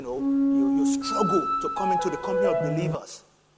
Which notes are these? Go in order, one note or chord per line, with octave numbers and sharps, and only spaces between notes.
C#4
E6
G#5
B4
E5
D#3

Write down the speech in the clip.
know, you, you struggle to come into the company of believers.